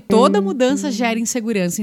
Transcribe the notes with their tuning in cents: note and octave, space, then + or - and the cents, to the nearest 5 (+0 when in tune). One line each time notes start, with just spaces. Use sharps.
G3 +10
G3 +5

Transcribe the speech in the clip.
Toda mudança gera insegurança.